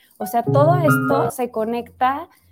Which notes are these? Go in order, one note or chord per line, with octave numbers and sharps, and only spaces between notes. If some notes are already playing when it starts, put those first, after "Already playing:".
F#5
B2 D3 C#4 G#4
C3 C4 D#6 F6
A#4 E5 F5 E6